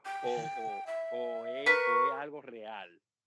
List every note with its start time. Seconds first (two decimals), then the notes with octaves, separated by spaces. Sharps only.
0.05 G5
0.87 E5
1.66 A#4 B4 C#6